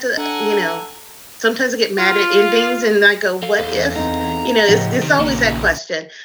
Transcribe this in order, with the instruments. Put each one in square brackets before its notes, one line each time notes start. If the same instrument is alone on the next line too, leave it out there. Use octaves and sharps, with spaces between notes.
[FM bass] D4 [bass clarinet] A4 [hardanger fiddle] F#5 G#5 [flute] A#5
[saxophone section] F4
[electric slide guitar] A4 F5
[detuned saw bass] E2 [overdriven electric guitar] B4 C5
[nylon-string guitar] C4 D#4 [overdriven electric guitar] A#5
[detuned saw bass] A2 [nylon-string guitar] C#3 G4 [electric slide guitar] F3 D#5 F#5
[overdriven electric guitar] C3 [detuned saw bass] D#3
[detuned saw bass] A#1 [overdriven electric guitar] A#2 D#3 [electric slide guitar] A#3 C#4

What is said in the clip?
to, you know, sometimes I get mad at endings and I go, what if? You know, it's, it's always that question.